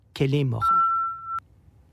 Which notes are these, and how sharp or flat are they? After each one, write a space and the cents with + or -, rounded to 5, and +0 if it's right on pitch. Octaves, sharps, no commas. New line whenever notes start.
E6 +35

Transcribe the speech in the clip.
qu'elle est morale.